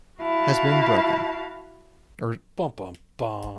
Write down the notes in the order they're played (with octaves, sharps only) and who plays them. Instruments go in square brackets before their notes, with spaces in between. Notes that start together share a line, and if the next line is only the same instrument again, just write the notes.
[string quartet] E4 F#4 F5 A5